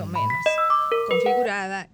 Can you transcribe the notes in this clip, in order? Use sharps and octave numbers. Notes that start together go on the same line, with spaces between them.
B5
B6
D#5
E6
D6
A#4
B4
F#5